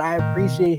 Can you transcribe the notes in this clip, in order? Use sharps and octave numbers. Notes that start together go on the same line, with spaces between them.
A2 D#3
B2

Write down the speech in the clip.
I appreciate